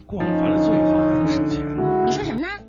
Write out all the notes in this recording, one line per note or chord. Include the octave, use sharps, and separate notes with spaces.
F3 C#4 D#4
D3
F3
D3
D3
D3
G#3 E4 F#4
C#2